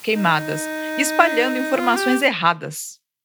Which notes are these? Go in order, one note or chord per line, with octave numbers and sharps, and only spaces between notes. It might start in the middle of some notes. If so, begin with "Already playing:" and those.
D#4
F4
G4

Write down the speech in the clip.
queimadas, espalhando informações erradas.